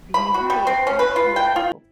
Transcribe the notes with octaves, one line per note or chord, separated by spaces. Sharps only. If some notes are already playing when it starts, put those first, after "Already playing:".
B5
F#4
G3
C4
C#4
B4
F4
G5
F4